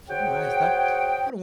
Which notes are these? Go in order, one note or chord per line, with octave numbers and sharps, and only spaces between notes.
F#4 G#4 C5 C#5 F#5 G5